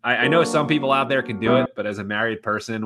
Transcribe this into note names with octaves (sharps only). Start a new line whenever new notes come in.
F#3 A#3 D4 F#4 A#4
B2 G3 B3 E4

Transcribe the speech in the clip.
I, I, know some people out there can do it, but as a married person